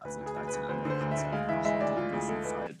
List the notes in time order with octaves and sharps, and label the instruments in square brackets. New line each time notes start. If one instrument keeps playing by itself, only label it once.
[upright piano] D2 B4
D2
G#4
D2
B4
D2
D2 C5
D3 C5
D2
E5
D2
G#3 F5
E3 E5
G#3 E5
D2 D5
G#3 F4
D2 G#4
G#3 A4
G#3 B4